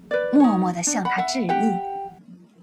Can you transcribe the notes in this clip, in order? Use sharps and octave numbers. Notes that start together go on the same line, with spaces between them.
B4 D5
D#4 C#5
D4
F#5 B5
E5 F#5
G4 F#5 G5